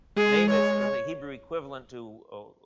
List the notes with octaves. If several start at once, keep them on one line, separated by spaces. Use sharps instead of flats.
G#3 G#4
C#5